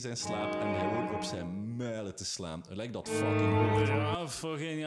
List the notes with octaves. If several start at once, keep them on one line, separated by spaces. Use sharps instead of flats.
F#2 D#3 G#3
G#2 D#3 A3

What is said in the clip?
zijn slaap en begint gewoon op zijn muilen te slaan. Lijkt dat fucking hoort. Ja, fucking...